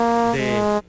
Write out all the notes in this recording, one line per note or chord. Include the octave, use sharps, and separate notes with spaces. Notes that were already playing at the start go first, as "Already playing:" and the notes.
Already playing: A#3
G#3